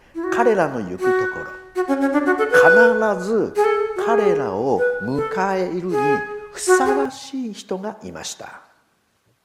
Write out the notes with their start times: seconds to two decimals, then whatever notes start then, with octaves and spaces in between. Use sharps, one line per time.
0.15 E4
0.24 F#4
1.00 F#4
1.75 F#4
1.88 C#4
2.01 C#4
2.13 D4
2.26 F#4
2.38 A4
2.51 B4
3.56 G#4
3.64 A4
3.96 F#4
4.01 G#4
4.77 B4
5.15 A4
5.91 G#4
6.67 F#4
6.86 G#4